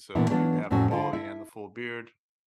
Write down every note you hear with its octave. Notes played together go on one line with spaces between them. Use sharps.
A#2 E3 B3 D4 E4
E3 F#3 B3 D4 F4
F2 A2 F#3 C#4 F#4
D3 F4
E4 E5